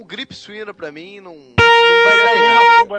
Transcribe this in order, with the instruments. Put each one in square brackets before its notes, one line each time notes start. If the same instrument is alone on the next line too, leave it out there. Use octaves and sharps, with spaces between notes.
[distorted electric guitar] A#4